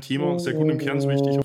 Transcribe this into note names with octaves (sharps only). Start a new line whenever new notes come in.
F3
D#3
C#3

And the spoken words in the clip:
Thema sehr gut im Kern, so wie ich dich auch